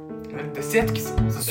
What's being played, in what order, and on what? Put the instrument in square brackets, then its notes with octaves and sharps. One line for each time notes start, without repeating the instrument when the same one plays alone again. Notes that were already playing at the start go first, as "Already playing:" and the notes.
Already playing: [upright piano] D#3
A3
D3
D3
[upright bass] A2 [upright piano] A3
[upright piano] F#4
[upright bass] A2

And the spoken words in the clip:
Нали, десетки са, със Да.